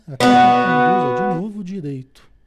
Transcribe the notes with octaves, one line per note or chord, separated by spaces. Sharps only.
B3 F#4